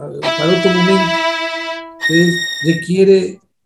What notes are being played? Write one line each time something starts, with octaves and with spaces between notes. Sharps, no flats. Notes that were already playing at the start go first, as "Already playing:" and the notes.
E4
A#6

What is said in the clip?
Para, otro momento. Entonces, requiere